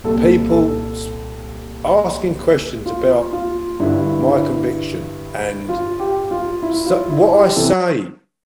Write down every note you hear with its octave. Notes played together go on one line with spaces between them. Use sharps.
C2 A#2 A4
A4
F4
F4
G2 D3 E4
E4
F4
G4
F4
E4
F4
E4
G4
C3 E3 A4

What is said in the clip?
people asking questions about my conviction and so what I say